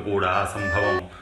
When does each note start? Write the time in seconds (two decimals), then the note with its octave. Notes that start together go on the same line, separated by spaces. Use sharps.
0.33 F#5
0.57 D5
0.82 F#4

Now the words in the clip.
కూడా అసంభవం.